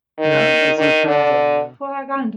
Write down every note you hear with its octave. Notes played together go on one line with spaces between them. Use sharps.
D#3
D#3
D3